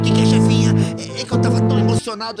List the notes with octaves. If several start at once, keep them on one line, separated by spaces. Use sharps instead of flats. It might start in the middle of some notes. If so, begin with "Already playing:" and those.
Already playing: A2 E3
A3
A2 F3 B3
B3
A3
G#3